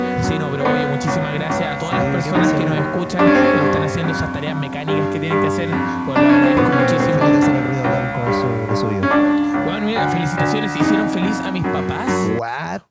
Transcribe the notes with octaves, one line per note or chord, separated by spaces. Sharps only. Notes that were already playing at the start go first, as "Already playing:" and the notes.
Already playing: F#2 B3
F#2
C4
C#2 B3
C#2
C#2
C#2
D#2 D#4
D#2
G2 D4
C#4
C4
C#4
G2
F2
F2
G2
G2
F2
F2 D4
C#4
C4
E3 B3
C#4
C4
G#2 C4
D4
C#2
C#2
G2
G2
C#4
C#2 D4
C#2
D2
D2
F2 D#4
F2
F#2
F#2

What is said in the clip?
Sí, no, pero oye, muchísimas gracias a todas Sí, las personas que nos escuchan cuando están haciendo esas tareas mecánicas que tienen que hacer. Pues lo agradezco Yo muy muchísimo. feliz de ser el ruido blanco de su, de su vida. Bueno, mira, felicitaciones. Hicieron feliz a mis papás. ¿What?